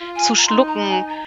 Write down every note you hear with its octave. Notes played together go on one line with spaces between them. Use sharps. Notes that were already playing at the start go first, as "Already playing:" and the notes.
Already playing: F4
G#5
A#5
D#4 C6
A#5
G#5
A#5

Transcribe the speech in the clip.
zu schlucken,